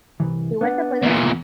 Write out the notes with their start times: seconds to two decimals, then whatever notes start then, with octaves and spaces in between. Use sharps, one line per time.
0.20 C2 E3
0.61 B3 D4 F#5
1.03 E2 A#2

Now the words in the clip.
Igual te puedes